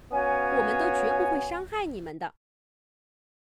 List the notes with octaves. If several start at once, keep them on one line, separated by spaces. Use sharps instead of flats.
B3 C#4 F#4 C#5 F5 G#5